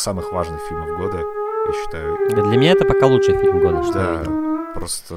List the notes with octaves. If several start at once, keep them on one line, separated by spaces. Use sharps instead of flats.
G#4
G#4
G#4
A4
G#4
G#4
G4
G#4
G4
G4
F4
E4
D#4
D#4
E4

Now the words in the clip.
самых важных фильмов года, я считаю. Для меня это пока лучший фильм года, что да, я видел. просто,